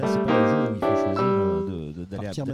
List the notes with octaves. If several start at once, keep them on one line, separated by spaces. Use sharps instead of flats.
G3 A3
A#3 D#4 G4 C5
D4 E4 G4 C#5
G3 E6